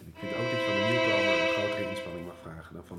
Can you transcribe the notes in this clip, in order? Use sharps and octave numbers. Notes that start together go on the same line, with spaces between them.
E4 C5